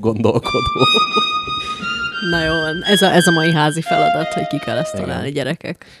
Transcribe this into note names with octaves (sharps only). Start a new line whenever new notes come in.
D6
D#6
D#6
D#6
F6
G6
G#6
G6
F5
D#5
D#5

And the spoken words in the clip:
gondolkodó. Na jó, ez a, ez a mai házi feladat, hogy ki kell ezt Igen. találni, gyerekek.